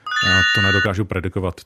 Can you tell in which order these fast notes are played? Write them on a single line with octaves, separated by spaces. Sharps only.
D#6 F#6 A6 F7 A#6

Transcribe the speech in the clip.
Já to nedokážu predikovat.